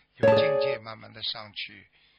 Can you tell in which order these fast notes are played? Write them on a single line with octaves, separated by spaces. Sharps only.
C#5 A5 G#4 D5